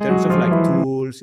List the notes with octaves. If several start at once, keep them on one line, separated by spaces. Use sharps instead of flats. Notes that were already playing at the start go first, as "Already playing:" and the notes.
Already playing: G#3 G#4
F#3 F#4
F3 F4
E3 E4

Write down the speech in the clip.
terms of like tools